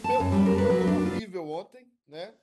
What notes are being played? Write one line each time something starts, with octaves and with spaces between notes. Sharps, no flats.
A5
F#2
G3
A#4
B4
F#3
D4
F4